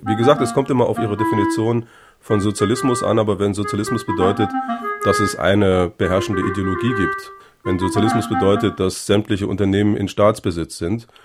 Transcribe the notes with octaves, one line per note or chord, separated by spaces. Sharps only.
C4
C4
A#3
A#3
E4
G4
G#4
G4
G#4
G4
E4
C4
A#3
C4
C4
A#3
G#4
G#4
G4
F4
G4
F4
G4
G4
F4
G4
F4
E4
A#3
C4
A#3
C4
A#3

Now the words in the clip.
Wie gesagt, es kommt immer auf Ihre Definition von Sozialismus an, aber wenn Sozialismus bedeutet, dass es eine beherrschende Ideologie gibt, wenn Sozialismus bedeutet, dass sämtliche Unternehmen in Staatsbesitz sind,